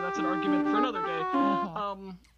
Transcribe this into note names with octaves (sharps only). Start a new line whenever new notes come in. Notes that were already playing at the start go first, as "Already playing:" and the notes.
Already playing: G4
D#4
D4
G4
G#4
A4
G4
F#4
C#4 F4